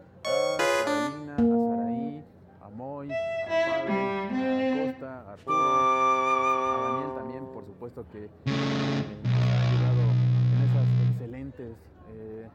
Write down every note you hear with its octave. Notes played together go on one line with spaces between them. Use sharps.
C5 C#5 D#5 C#6
F4 G#4 B4 C#5
D4
A#3
E5
E4
G3
C4
C3 D6
C#3 A3
B1